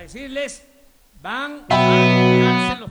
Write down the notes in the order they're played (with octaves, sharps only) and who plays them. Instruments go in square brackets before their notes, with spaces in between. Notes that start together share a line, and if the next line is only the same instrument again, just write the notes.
[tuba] B2 [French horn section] F#3 [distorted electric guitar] B3 [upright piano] E5 G5 B5